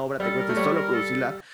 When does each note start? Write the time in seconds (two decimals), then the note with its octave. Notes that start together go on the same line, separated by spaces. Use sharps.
0.20 G3 A4
0.38 A#4
0.49 A3
0.56 G3 C#5
0.75 A#4
0.94 A4